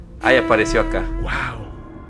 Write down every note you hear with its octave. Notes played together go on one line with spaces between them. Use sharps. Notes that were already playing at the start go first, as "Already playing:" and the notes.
E4